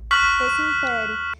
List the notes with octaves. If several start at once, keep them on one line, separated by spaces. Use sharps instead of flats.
C#6 F6 F#6 B6 F#7